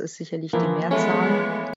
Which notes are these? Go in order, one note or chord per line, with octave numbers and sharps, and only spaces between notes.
E3 F3 A#3 E4
G#3 A3 B3 C#4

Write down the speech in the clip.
ist sicherlich die Mehrzahl,